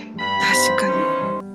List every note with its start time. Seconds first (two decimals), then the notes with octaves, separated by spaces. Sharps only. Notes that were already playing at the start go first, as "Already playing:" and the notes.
0.18 G2 B5
0.51 D#4 C5
0.88 D#3 E3 C#4